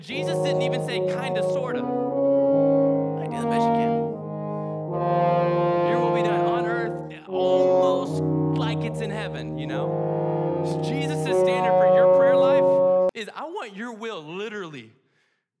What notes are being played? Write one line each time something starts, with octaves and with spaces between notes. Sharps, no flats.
G#2 D#3 F#3
G#2 D#3 F#3
F2 C#3 B3
C#4
G#2 D#3
F#2 D#3 A#3
G#2 D#3 G#3
D#2 D#3 F3
G#2 D#3
D#2 D#3
F2 C#3 F#3
F#2 D#3
D#2 D#3
G#2 D#3 F3
F#2 D#3
G#2 D#3 F#3
D#2 C#3